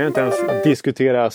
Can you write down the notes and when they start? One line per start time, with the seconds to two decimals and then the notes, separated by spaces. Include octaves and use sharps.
0.04 F4
0.15 G4 D#5
0.31 D5
0.37 F4
0.48 A4 D5
0.52 G4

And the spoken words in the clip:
har inte ens diskuterat